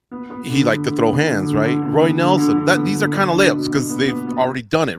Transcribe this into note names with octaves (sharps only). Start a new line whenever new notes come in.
B3
B3
D3
D3
D3
B3
D3
D3
D3
D3
B3
D3
D3
D3
B3
D3
D4
D4
B2
B2
B3
B3
B3